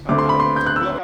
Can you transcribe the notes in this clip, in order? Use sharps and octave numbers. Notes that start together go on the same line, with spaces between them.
D2 D3 A3 C4 D6
C6
B5
C6
G6
F#6
E6